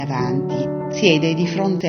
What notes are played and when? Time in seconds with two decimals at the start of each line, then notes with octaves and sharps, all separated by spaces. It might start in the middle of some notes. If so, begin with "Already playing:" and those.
Already playing: D3 A3
0.19 F#3
0.50 D4
0.80 D4
1.12 A3
1.42 E3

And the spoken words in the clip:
avanti. Siede di fronte